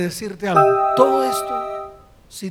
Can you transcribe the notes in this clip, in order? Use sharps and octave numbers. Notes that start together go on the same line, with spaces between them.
G4 D#5 E5 G5 D#6 E6